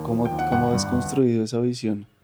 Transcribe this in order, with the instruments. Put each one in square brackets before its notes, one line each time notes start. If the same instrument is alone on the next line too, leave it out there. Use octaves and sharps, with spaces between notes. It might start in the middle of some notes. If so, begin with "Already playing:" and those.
Already playing: [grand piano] D#2 A#3
F3
G5
D#2
F#5
G1 F#5
G2
G1